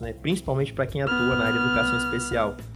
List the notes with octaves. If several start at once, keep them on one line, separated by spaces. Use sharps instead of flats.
B3 F6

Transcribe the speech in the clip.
né? Principalmente para quem atua na área de educação especial,